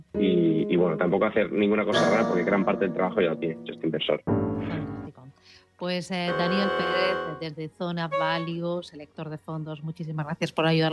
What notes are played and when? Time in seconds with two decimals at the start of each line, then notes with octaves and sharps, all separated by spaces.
0.14 G#3
1.92 A#2 E3 G#3 A#3 B3
4.27 A1 G2 G3 A3
6.27 E2 F#4 C5
8.10 C#5